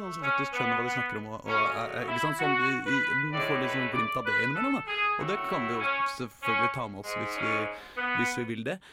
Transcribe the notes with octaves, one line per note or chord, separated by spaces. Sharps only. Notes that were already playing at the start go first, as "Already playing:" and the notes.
Already playing: A3
C#4
B3
B3
C#3 F#3 A3 C#4
E4
F#4
B4
A2 G#3 D5
B4
D5
B4
A4
G#4
A2 F#3 A3 F#4
E4
C#4
C#4
G#2 G#3
C#4
B3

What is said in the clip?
noen som faktisk skjønner hva de snakker om. Og, og, eh, ikke sant? Sånn, i, Du må få litt sånn glimt av det innimellom. Da. Og det kan vi jo selvfølgelig ta med oss hvis vi, hvis vi vil det.